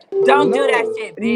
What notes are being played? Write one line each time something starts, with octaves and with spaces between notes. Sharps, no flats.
G4
A#4
B4
A#4
A4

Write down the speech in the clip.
Don't do that shit, bitch.